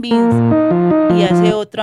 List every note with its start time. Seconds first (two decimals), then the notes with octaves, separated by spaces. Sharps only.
0.11 A#3
0.32 A#2
0.51 D#4
0.71 F3
0.90 D#4
1.10 F3
1.30 F3